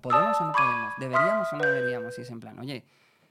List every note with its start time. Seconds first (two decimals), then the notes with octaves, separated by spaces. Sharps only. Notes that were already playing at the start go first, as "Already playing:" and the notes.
0.10 D5 A5 D#6 E6
0.54 B5 C#6 D6 G#6 D#7
1.13 E5 C6 D#6 F6 B6
1.60 B4 G6